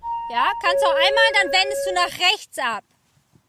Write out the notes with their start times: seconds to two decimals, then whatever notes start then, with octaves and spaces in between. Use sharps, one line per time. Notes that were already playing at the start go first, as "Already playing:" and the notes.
0.02 A#5
0.63 C#5